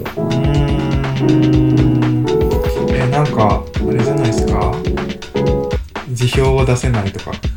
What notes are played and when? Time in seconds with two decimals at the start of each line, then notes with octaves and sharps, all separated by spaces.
0.17 B1 A2 E3 E4 G#4
0.68 D#2 D#3 F#3
1.20 D#2 D#3 F#3 D#4 F#4
1.72 D#2 C#3 E3
2.24 D#2 C#3 E3 F#4 A4
2.50 G#4 B4
2.75 C#2 B2 F#3 G#4 B4
3.27 C#2 B2 F#3
3.79 A1 G#2 D#3 F#3 F#4 A4
4.05 E4 G#4
4.31 A1 G#2 D#3 F#3 F#4 A4
4.83 C#2 C#3 F#3
5.34 C#2 C#3 F#3 G#4 B4